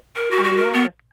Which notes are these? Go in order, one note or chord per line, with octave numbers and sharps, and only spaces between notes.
A#4
F#4
F#4
A#4
B3